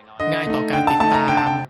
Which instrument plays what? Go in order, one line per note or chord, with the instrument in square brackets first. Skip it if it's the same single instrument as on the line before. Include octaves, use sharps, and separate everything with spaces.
[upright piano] D3 D#5
A3 D#4
D3 G5
A5
A3 D#4 A5
A#5
D3 G5
A5
G5